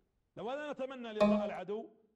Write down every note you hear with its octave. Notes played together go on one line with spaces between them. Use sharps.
G#3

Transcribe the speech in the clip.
لو لا نتمنى لقاء العدو